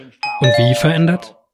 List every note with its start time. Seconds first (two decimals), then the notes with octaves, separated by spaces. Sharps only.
0.23 G#5
0.44 D5
0.54 F5